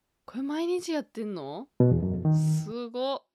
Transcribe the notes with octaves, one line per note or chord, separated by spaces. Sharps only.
B2
E2
F#2
F2
D#3